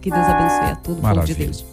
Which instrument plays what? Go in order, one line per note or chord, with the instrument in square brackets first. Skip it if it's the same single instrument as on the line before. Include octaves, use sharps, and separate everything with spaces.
[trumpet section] D4 F#4 G#5